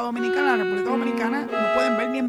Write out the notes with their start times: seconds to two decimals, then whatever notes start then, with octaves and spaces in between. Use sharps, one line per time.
0.15 F#4
0.86 A#3 C4
1.49 G#4 E5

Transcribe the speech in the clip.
Dominicana. La República Dominicana no pueden ver ni en